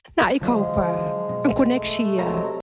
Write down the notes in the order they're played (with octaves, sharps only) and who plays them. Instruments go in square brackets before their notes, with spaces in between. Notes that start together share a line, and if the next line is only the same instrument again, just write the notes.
[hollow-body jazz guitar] D3 F#3 C5 [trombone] F3 [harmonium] G#3
[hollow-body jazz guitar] B2
[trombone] A3
[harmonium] C3 F#3 G#3 [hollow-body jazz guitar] A4 A#5